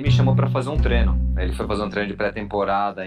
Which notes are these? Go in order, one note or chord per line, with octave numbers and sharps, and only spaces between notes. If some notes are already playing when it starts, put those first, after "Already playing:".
B2 F#3
B1 C4
F#1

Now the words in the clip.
me chamou para fazer um treino. Ele foi fazer um treino de pré-temporada